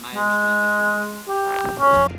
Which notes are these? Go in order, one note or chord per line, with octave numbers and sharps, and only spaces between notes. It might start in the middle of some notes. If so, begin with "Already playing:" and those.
G#3
G4
C#4